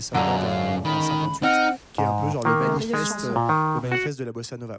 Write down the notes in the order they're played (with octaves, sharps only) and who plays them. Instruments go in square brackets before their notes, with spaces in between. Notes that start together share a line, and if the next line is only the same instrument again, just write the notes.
[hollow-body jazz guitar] C#2 D3 [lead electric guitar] F#2 [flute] A#5
[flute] F5
[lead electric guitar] D#3 [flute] B5
[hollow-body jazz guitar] C4 [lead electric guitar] D#4 [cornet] F#5 [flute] F6
[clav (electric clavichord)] G#2
D#3 A#3
G#3
A#2
D#3
F#4 F#5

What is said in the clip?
Saudade en, en 58, qui est un peu genre le manifeste, euh, le manifeste de la bossa nova.